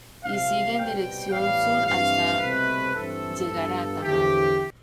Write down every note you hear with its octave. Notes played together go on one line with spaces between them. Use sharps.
C2 C3 F3 F5
C2 B2 G3 C4 G5
A1 A2 G3 B3 F5
G2 E3 A3 C4 F5
C2 B2 A3 C4 B4
G2 E3 A3 C4 A4
G2 F3 B3
E2 D3 F3 A3 G4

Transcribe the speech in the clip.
y sigue en dirección sur hasta llegar a Tamar.